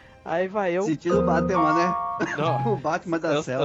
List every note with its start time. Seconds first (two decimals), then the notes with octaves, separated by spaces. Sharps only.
1.10 D#2 F3 B3 A#4 C5 D#6
1.55 F5 A#5 C#6 D6
2.45 C3 G#5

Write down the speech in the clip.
Aí vai eu. Sentindo o Batman, né? Não, O Batman da eu, selva.